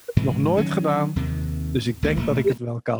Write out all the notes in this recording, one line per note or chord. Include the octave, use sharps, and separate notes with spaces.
G#2 C3 E3 G#3
D#3 F#3 C#4
D#2 C3 D#3
C#2 C#3 A#3
D#1 A#2 A3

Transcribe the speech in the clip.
nog nooit gedaan. Dus ik denk dat ik het wel kan.